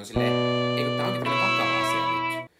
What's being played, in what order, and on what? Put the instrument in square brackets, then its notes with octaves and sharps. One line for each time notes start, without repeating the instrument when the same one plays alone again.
[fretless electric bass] B2 [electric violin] D5
[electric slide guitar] E4 [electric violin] C#5 E6